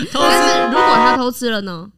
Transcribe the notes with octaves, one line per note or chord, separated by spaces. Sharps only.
C4 F4 G#4
D#4 F#4 B4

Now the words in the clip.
偷吃，但是如果他偷吃了呢？